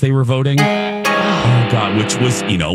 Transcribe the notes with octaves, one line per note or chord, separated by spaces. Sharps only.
G#3 G#4 F#5 G#5
G2 E3 C#5 D#5 G#5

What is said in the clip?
they were voting. Oh God, which was you know